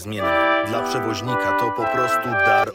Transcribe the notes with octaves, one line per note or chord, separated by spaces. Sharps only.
E4 G4 D5
B3 E4 G4
D4 G4 B4
C4 E4 A4 E5 G5
G4 D5 G5